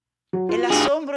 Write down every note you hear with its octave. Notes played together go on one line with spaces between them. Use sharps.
F#3
F4 F#4
G2 G#4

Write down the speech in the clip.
El asombro